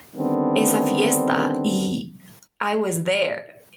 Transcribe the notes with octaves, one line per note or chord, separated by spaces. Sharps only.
D3 D#3 G3 B3 C4 D4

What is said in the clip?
esa fiesta y I was there.